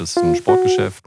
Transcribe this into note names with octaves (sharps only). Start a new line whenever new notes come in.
F4
F#4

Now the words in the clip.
Das ist ein Sportgeschäft.